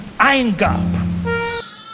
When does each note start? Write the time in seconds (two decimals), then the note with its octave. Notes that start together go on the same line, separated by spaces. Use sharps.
0.66 F2 G#2
1.26 A#4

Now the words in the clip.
eingab.